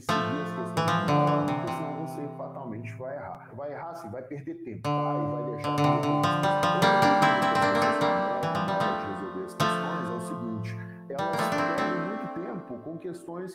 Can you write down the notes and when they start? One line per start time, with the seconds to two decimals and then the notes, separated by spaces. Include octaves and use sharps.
0.09 F3 A3
0.77 E3
0.88 F3
1.08 D3
1.27 E3
1.48 C3
1.67 C3
4.84 D3
5.64 D3
5.78 D3
5.84 C3
6.03 D3
6.23 F3
6.43 G3
6.63 F3
6.82 G3 A#3
7.02 A#3 D4
7.22 C4 E4
7.42 C4 E4
7.55 C4
7.61 A#3 D4
7.75 A#3
7.82 A3 C4
8.01 G3 A#3
8.43 E3
8.55 F3
8.68 G3
8.80 F3 A3
9.60 F3 A3
11.19 G3
11.33 A#3
11.38 F3 A3
11.52 D4
11.58 C4 E4
11.78 A3 C4